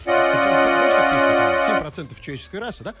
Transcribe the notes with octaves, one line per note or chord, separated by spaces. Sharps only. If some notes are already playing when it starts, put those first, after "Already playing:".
C#4 F4 D5 D#5 F#5